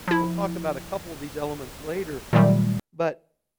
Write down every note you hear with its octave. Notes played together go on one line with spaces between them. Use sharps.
F3 E4
A#2 D#3 F#3 G3 A3